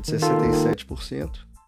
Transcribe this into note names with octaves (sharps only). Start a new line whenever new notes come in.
D#3
D#3 F4 A4
A#3
D#3